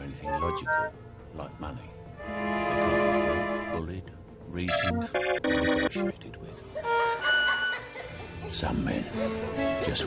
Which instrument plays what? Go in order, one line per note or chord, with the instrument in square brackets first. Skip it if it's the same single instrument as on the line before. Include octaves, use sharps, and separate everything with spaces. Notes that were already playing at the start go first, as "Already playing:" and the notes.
[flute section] G#4 C#5 A5
G4 C6 C#6
D#5 A#5 F6 G6
[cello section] G#3 E4 F4 G#4 D5
[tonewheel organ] D5 E5 F5 E6 G#6
A#3
F#4 C5 D5 F5 G#5
C4 D#4 B4 D5 C#6 A#6
G3 F4
[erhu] A#4
F#6
[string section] A3
C#4 E5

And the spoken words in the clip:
anything logical, like money. They can't be bought, bullied, reasoned, or negotiated with. Some men just